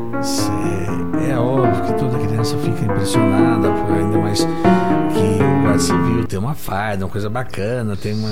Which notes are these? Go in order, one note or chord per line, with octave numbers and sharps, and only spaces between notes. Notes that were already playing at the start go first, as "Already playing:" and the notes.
Already playing: A#2
C#4
G#2
F3
F2
D#3
C3
F#4
F#2 F4
A3
D3
D3
F3
G2
C3 E4
E3
G#3
E3
E3
E3
F#3 F4
D#3
A3
C#3
F2
F2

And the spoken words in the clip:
É, é, óbvio que toda criança fica impressionada, ainda mais que o guarda civil tem uma farda, uma coisa bacana, tem uma.